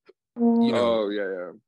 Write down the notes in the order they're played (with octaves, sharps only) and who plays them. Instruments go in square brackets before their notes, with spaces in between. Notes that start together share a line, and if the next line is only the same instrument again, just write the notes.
[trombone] A#3